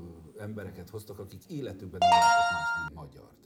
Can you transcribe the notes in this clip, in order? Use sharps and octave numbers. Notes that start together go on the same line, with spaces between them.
F5
A#5
F6